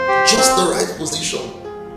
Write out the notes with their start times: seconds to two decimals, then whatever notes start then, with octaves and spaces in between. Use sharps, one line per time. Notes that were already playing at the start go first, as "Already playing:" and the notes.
Already playing: C5
0.08 G4
0.38 C4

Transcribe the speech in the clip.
Just the right position